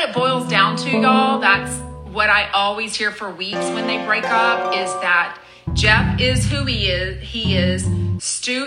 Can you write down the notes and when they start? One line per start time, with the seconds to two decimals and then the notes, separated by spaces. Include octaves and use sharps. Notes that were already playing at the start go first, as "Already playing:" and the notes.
0.17 E3 B3
0.93 A3 D5
1.55 D2
3.53 F3 C4 D5
4.23 G2 A#2 F#3 C5 G5 A5
4.65 D6
5.67 B1 E2 E3
5.97 G2 C#3 G3
6.29 C2 G#2
7.45 F#2 C3 F#3
7.84 G2 F3